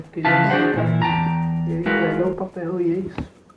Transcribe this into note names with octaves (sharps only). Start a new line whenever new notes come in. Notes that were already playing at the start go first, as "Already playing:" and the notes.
C#3 F3 B4 E5 F5 A5
D4 F#4 G#4 C5 F#5
A#2 E3 E4
E2 G5 A5 A#5
G#3 E4 F#4 A#4 B4 F5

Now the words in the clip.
Porque ele é, É. aquele cara que ele entrega o papel e é isso.